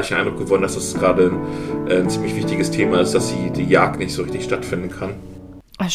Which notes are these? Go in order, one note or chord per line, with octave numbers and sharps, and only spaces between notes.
E3 B3 F#4 A4
F#2 D3 F#3 A3
F#2 E3 B3 E4
D3 B3 E4 A4
D3 A3 E4 A4
A2 E3 A3
E3 D4 A4
A2 A3 D4 F#4 A4
B2 F#3 B3 E4 A4
D2 D3 A3
D2 D3 B3
B2 F#3 D4 F#4
F#2 F#3 D4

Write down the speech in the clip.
den Eindruck gewonnen, dass das gerade ein, ein ziemlich wichtiges Thema ist, dass sie die Jagd nicht so richtig stattfinden kann. Das